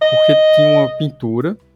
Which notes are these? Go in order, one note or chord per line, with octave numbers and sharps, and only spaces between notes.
D#5